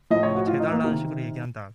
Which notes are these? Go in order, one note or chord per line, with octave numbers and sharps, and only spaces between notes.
A2 F3 D#5
C#5
F#4
F4
D#4
A#3
C3 D#3 A#3